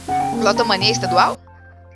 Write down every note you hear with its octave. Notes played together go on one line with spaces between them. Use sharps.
C#3 F#5
G5
A#3 G5
A#3 A#5
B2 G5
A#3 F#5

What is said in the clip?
Lotomania estadual?